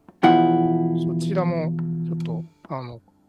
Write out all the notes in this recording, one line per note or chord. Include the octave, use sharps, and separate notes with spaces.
E2 B2 F3 E4 F#5